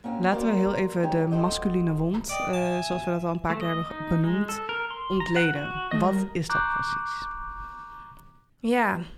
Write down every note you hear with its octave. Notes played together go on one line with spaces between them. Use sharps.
A#3 C4 C#4 F#4
F#3 A#3 A#4 C5 D5 A#5
G#3 D#4 G4 C#5
G4 A4 C5 D#5 F#5
D5 D#5 G5
E5 G#5 A5
A3
D#5
D#4
G#3
A4
A#4
C6
A#5
F#5
F#4
D#5
A#4
A#5 C#6 D6 F#6 G6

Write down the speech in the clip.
Laten we heel even de masculine wond, uh, zoals we dat al een paar keer hebben benoemd, ontleden. Hmm. Wat is dat precies? Ja,